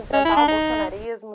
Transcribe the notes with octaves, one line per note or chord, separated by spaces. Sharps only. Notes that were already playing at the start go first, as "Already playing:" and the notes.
C#4
E4
D4
D#4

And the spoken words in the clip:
enfrentar o bolsonarismo,